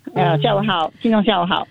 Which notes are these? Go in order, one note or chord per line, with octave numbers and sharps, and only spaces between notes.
D3